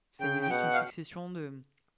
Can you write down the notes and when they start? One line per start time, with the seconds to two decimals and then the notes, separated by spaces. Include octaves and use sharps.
0.20 C#3 G5
0.42 G5
0.50 B2 F#5
0.74 F5